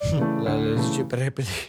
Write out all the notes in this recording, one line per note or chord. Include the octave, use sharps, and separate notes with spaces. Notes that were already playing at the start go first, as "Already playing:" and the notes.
Already playing: D5
C#3 E3 A3
D2
C#3 E3 A3